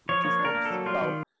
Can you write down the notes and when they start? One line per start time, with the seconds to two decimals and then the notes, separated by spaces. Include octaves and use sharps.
0.09 F3 C#5
0.24 A#3 C#5
0.39 D4
0.45 A#4
0.55 A#3
0.65 F#3 A4
0.85 G3 F4
1.01 D#3